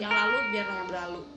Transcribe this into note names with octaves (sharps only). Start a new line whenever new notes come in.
A#4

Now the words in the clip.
yang lalu biarlah yang berlalu